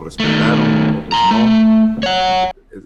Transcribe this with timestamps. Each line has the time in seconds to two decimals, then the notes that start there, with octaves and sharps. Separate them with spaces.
0.20 D#3 A3
1.12 A#5 C6
1.31 A3
2.03 C#5 F#5